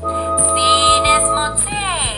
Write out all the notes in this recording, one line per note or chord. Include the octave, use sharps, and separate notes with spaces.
A3 C#4 E4 D#6